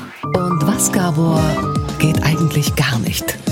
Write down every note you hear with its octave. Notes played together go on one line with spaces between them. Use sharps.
D3 D6
D#6
D6
G3 C4 D#4
D3
G3 C4 D#4
D6
D3 D#6
G3 C4 D#4
D3 D#6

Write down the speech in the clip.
Und was, Gabor, geht eigentlich gar nicht?